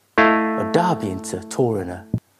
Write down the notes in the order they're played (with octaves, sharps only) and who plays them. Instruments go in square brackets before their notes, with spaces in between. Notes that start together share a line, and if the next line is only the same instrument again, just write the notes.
[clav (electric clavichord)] A3 E4 D#5 F5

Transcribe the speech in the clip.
Og da begynte tårene